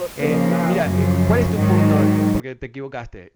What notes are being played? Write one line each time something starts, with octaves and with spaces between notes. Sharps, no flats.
C#3 F3 A#3
F#2 C#3 F3
G#2 D#3 F#3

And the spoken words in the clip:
Eh, mira, eh, ¿cuál es tu punto? Eh, porque te equivocaste.